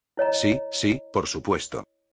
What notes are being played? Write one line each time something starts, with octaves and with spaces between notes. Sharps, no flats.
E4 C#5 D#5 A#5